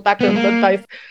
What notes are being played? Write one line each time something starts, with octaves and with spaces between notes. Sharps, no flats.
B3
G#3
A#3